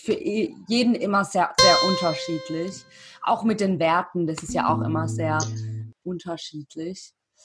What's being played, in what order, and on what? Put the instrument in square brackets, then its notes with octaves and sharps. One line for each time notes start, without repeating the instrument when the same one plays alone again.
[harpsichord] C5
[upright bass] B3
[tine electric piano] A2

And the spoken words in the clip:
für jeden immer sehr, sehr unterschiedlich. Auch mit den Werten, das ist ja auch immer sehr unterschiedlich.